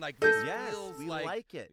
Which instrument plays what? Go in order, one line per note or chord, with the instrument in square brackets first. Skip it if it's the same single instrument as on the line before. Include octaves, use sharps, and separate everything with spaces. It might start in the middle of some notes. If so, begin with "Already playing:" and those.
[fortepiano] A4 [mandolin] D#5 G6